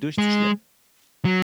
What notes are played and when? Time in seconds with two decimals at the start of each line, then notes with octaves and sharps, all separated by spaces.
0.18 G#3
1.25 F#3